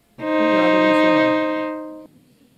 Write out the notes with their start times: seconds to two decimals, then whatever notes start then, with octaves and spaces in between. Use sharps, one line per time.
0.23 D#4 C5